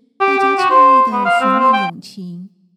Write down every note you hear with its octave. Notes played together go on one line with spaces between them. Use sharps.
G4
G4
F#4
C5
B3
F5
C4
C5
G5